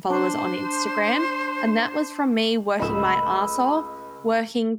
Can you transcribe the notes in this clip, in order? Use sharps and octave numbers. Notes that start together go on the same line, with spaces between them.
D4 C5
C#2 A3 D#5 B5 E6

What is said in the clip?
followers on Instagram. And that was from me working my ass off, working